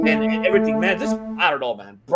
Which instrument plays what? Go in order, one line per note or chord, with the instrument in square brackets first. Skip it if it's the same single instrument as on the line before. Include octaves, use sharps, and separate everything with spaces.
[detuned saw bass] A3